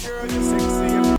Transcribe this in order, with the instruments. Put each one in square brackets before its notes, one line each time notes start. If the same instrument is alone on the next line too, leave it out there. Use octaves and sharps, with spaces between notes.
[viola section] F#3 B3 E4